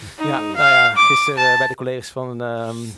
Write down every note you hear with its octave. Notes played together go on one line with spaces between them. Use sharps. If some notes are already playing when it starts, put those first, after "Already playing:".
D#4
F5
D6
A5